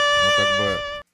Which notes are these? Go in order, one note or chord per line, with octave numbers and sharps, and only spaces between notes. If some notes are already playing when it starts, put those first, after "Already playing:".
Already playing: D5